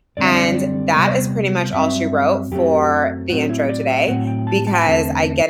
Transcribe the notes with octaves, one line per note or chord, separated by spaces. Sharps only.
F#2 D3 G3 C4 D5
E5
D5
C3 G3 B3
G2 F#3 C4 E5
F#2 F#3 A3 C4 G4
A2 F#3 C4 F#4
E4
D5
E5
A2 F#3 C4 F#5
G5
A5
A5
G5
A5
E2 D3 A3 C4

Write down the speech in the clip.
And that is pretty much all she wrote for the intro today because I get